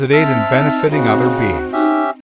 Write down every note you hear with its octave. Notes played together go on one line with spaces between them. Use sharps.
C4 D#4 E5 A5 E6 F6
C#3 F#4
C#4 D#4 G4 E5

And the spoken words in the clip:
it aid in benefiting other beings?